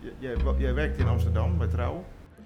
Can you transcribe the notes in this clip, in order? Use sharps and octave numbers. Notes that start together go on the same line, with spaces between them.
C2 G#3
E2 A2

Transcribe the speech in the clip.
jij, jij werkt in Amsterdam bij Trouw.